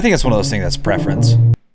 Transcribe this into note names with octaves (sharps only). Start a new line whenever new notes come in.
C#3
E3
D3
C#3
A#2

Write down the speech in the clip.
think it's one of those things that's preference.